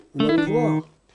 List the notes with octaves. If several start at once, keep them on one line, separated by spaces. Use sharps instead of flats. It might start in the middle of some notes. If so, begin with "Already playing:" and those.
A3
E4
D4
D#3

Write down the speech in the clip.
ולא לברוח.